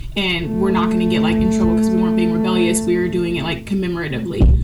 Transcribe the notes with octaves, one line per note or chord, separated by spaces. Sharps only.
A3